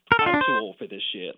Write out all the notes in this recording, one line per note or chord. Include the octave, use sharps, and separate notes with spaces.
A#4
A4
F4
D4
C5